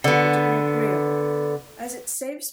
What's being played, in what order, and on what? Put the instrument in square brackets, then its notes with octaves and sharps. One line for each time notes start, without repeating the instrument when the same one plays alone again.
[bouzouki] D3 B3